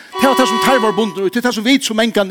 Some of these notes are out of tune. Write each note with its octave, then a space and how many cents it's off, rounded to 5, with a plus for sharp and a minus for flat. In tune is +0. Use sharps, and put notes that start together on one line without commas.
F#4 +35 B5 +0